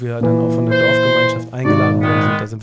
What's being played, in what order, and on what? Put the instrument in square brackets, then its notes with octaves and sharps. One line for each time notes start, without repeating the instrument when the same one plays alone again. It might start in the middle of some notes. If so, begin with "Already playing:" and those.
[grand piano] A#2 E3
[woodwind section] C5
[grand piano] G#1 G#2 [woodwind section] F#4 D5
[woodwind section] D#3 G#3 B3